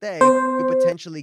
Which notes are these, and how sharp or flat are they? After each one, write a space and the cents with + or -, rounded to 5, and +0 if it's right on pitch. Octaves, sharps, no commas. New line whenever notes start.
C4 -45 C5 +0